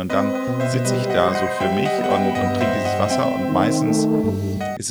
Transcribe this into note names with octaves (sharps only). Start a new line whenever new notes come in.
C4 B4 D#5
B4 D#5
B2
C5 E5
G3 B4 D#5
D#5 F#5
C5
D#5 F#5
G3 E5 G5
D#5 F#5
B3
F#5
E5 G5
G2 D#5 F#5
C5 E5
G2
D#5 F#5
C4 E5 G5
D#3
A3
G2
D#5 F#5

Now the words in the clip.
und dann sitze ich da so für mich und, und trinke dieses Wasser und meistens ist